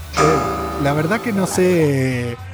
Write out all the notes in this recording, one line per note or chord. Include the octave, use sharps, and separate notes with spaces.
A1 G2 G#4 D6